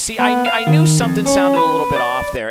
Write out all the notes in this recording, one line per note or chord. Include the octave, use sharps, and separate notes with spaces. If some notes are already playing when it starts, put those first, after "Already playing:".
B3
F5
D#3
F2
C#4
B4
D5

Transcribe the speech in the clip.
See, I, I knew something sounded a little bit off there.